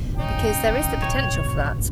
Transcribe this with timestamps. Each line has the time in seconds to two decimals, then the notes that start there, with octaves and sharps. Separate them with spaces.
0.19 C#4 D#4 G5
1.02 B2 C#5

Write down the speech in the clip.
because there is the potential for that.